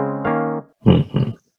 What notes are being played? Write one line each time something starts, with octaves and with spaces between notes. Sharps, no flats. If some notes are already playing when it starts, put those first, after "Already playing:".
Already playing: C#3 G#3 C4
D#3 A#3 C#4 F5